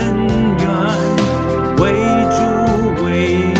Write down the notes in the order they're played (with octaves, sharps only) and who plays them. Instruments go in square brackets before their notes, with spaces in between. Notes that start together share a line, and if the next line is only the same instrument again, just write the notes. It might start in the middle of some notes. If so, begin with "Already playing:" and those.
[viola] C5
[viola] A#3 G4 [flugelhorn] F5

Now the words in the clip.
源，为主为